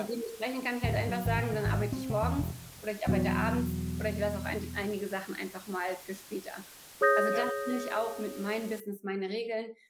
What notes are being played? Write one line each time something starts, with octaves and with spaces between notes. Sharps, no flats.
D1
G#2
F#3
G#1
A#2
C#3
G#1
A#2
C4
C3
E2
E1
E2 B2 F#3
G#4 C#5 D#6 G6 A#6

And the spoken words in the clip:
Und dementsprechend kann ich halt einfach sagen, dann arbeite ich morgens oder ich arbeite abends oder ich lasse auch ein, einige Sachen einfach mal für später. Also ja. das will ich auch mit meinem Business, meine Regeln.